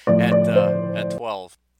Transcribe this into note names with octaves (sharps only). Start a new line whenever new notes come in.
A2 F3 D5
D5
C5